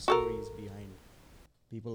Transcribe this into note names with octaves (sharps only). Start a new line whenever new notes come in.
F#4 A4 A#4